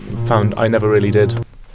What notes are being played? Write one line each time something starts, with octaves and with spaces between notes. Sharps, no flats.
A#2
G#2
A#2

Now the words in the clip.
found I never really did